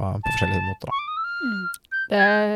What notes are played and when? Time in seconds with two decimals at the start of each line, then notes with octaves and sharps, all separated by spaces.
0.23 A5
0.91 C#6
0.99 D6
1.07 D#6
1.17 E6
1.24 F6
1.92 G6
2.19 G#6
2.28 G6